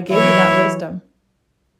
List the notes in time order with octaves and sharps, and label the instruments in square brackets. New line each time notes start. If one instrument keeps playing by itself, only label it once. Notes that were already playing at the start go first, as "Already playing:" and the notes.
[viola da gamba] E3 F#3 C#5 [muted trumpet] E4